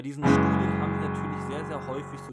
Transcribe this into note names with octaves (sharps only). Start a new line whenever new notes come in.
F#1 F#2 C#3 E3 G#3